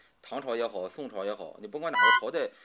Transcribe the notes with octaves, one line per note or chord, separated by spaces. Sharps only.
B5 C6 F#6